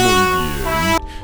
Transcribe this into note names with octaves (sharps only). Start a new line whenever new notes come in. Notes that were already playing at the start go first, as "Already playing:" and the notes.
Already playing: F#4
E4